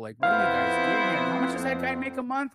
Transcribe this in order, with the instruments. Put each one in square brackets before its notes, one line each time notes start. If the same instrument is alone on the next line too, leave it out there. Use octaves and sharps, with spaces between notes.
[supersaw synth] F2 C4 [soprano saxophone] B3 [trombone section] E4 C5 [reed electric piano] F5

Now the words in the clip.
Like, what are you guys doing here? And how much does that guy make a month?